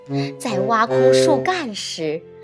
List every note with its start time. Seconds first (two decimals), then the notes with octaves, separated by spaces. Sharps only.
0.09 C#3
0.50 C3
0.90 C3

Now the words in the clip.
在挖空树干时，